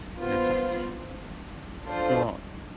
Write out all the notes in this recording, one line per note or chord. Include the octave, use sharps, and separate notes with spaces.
B3 F4 C5
D4 F4 A4 C5